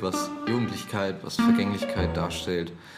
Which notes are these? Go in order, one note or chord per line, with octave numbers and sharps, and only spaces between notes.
D4
G4
A#3
C#5
E2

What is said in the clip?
was Jugendlichkeit, was Vergänglichkeit darstellt,